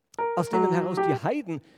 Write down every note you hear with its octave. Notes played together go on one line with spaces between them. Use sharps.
A#4
F#3
G4